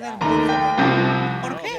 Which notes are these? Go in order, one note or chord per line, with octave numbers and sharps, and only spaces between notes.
D#2 D#3 A3 A#5
G5
C2 C3 F3